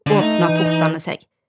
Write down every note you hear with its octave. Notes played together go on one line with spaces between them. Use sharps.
D3
A3 D#4
E3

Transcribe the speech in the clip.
åpna portene seg.